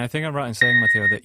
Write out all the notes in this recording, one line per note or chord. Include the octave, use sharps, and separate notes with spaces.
A#6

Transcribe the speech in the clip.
I think I'm right in saying, Matteo, that